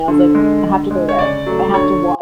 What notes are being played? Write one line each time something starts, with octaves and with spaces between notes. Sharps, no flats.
D3
G#3
D3
G#3
C#5
C#3 D5
F#3 A3
D3 C#5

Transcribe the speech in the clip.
I was like, I have to go there. I have to walk.